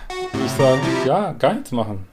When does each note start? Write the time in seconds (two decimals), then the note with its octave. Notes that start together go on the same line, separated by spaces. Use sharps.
0.10 F#4
0.34 A2 C3
0.58 C3 A#5 D6
0.83 F3 G3 E4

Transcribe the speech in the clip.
würde ich sagen, ja, gar nichts machen.